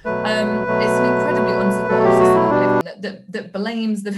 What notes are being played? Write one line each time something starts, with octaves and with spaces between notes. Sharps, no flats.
B2 F#3 A3 B4
B2 F#3 A3
B2 F#3 A3
B2 F#3 A3 A4
G4
F#4
E4
B2 G3 D4